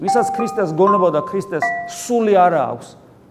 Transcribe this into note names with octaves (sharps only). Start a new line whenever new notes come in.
G5
A4
C6
F5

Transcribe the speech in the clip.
ვისაც ქრისტეს გონება და ქრისტეს სული არ აქვს,